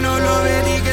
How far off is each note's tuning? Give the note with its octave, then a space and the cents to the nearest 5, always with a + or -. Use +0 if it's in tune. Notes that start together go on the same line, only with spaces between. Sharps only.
F#3 +40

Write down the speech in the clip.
non lo vedi che